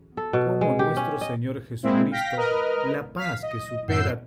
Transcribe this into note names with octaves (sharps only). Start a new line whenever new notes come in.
A4
B2
G#3
G4
C#4
D#5
A#2 G#3 C4 E4
F5 G5 A#6 B6
A#4 B4 D#5 F6
F5 B6
D#5
F#2 A2 F#5 E6 G6 C7